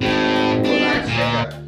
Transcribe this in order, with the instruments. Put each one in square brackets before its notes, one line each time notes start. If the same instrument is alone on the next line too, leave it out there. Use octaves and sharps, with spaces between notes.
[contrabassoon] G#1 [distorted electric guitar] A2
[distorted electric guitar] D4
A#2